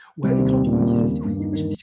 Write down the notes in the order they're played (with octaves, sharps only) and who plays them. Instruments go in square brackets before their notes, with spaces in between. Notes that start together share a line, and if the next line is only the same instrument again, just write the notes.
[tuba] C3 [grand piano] G3
[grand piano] D#2
C4
[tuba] A#2 [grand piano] C#3
[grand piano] G3
D#2
A#3
G2
D#4
D#3